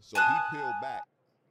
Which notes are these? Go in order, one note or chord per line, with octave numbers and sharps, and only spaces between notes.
G#5 A5 D#6 F#6